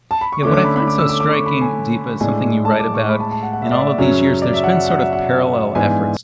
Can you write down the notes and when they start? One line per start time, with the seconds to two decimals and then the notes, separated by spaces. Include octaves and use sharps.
0.11 A5
0.21 B5
0.32 C#6
0.42 D3 A3 C#4 D6
0.54 D6
0.65 B5
0.76 B5
0.87 D6
0.99 E6
1.09 D6
1.20 D6
1.32 C#6
1.46 B5
1.61 G#5
2.20 A2 G#3 D4 G#5
2.65 A5
2.79 D6
2.94 C#6
3.09 B5
3.20 A5
3.31 A5
3.43 F#5
3.53 F#5
3.62 E5
3.71 D5
3.79 E5
3.98 F#2 C#3 F#3 C#4
4.42 D5
4.54 E5
4.64 F#5
4.87 F#5
5.00 E5
5.13 F#5
5.75 G#2 E3 B3 D4 G#5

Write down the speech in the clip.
Yeah, what I find so striking, Deepa, is something you write about in all of these years. There's been sort of parallel efforts